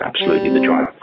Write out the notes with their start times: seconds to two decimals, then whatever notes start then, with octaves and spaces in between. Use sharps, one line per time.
0.21 G3
0.47 C4